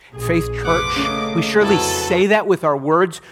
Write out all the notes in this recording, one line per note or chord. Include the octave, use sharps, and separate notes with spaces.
A#1 G#4
F1 F3 B4 F#5 D6
C#3 A3 A#3 D#5
F2 F#3 E4 A4 B4